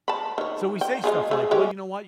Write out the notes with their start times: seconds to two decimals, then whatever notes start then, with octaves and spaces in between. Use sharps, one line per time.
0.08 A5 B5
0.38 D#3 C#5
0.81 G5
1.04 G#3 F4 G#4
1.31 A3 G#4
1.51 G#3 G4 C#5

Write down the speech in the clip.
So we say stuff like, well, you know what?